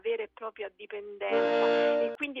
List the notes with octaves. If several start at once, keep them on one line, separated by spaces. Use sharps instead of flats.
A#3 D4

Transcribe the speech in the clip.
vera e propria dipendenza e quindi